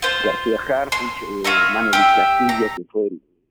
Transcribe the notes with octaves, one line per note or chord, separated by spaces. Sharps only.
F4 C5
C6
F4 C#5 E5 A#5
G4 E5
A#5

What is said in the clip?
García Harfuch, eh, Manuel Castilla, que fue